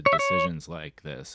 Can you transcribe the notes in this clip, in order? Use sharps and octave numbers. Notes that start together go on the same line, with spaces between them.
C#5
E5
C#5